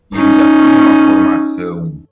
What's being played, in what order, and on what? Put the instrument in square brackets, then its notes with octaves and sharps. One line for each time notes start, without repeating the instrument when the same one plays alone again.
[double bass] C#4 D#4